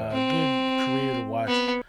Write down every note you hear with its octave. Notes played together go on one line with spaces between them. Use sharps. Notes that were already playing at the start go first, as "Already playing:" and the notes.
C4
B3